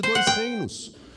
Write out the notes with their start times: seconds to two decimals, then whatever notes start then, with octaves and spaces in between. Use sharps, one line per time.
0.03 C5
0.15 F#5
0.27 G5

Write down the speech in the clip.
dois reinos.